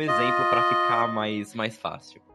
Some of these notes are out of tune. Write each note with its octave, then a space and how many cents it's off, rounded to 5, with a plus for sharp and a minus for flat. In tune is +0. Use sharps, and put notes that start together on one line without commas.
F4 +15 D#5 +0